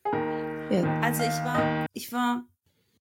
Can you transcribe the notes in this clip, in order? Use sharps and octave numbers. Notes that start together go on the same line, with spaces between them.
G#4
D#2 D#3 A#4
D#2 D#3
F5
D#2 D#3 D#5